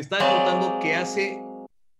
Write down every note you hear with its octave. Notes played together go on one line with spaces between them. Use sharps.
F#3 G#3 A#3 C4 D5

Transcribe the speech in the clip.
estaba contando que hace